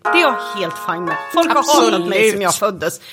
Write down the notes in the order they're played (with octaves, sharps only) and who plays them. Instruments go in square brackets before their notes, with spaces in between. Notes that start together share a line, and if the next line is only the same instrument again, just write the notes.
[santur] G#3 A#3
C#5 A5
[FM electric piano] E4
E4 F4 F5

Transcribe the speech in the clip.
Det är jag helt fine med. Folk har hatat mig som jag föddes.